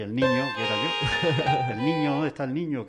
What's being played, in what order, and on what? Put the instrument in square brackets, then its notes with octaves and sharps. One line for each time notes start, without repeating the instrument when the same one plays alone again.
[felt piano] C5 [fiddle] A5
[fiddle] G#4 A#4
[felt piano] A6
G5
[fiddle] B4